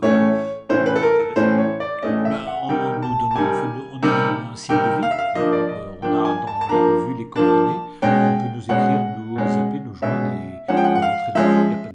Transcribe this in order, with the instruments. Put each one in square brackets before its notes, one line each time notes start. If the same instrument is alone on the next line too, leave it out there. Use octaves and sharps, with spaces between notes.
[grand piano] A2 E3 A3 C#4 C#5
A2 E3 A3 C#4 C5
B4
A4
A#4
A4
A2 E3 A3 C#4 C5
C#5
D5
A2 E3 A3 C#4 D#5
E5
F#5
C3 D#3 G3 G5
A5
A5
C3 D#3 G3 G#5
C3 D#3 G3
C3 D#3 G3 G5
F5
E5
F5
F3 A#3 D4 D#5
D5
D#5
F3 A#3 D4 G5
G#5
A5
A5
F3 A#3 D4 A#5
F3 A#3 D4 A5
B2 G#3 C#4 G5
B2 G#3 C#4 F#5
B2 G#3 C#4
B2 G#3 C#4 E5
F3 G#3 C#4 F#5
G5
F#5
F#5
F5
F3 G#3 C#4 E5